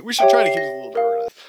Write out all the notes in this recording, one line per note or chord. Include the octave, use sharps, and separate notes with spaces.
G4 C#5 E5 G5
C7
A#6
A#4 F5